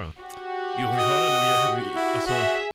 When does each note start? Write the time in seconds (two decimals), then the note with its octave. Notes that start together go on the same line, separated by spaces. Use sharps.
0.21 F#4 G4
0.99 D#5
1.96 E4
2.26 F#4 G#4 E5